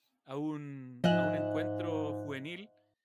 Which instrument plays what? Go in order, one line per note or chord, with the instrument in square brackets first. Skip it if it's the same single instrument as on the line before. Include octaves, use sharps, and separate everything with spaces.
[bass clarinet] G#2 [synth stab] F3 F#6 [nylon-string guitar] D#5 E5 G#5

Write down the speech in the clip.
a un, a un encuentro juvenil